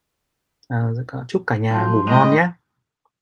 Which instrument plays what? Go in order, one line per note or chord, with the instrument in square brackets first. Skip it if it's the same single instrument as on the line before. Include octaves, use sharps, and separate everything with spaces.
[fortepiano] F3 F#3 [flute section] C6 G6
[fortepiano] A2 [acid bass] G#3 [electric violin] D#5 G5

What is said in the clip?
À, chúc cả nhà ngủ ngon nhé